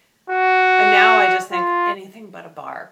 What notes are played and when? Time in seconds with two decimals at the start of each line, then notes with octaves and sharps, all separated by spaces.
0.30 F#4
1.53 F4